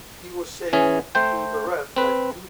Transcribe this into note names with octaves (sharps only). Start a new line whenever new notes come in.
E3 C#4 G#4
A3 C5 G5
C4 B4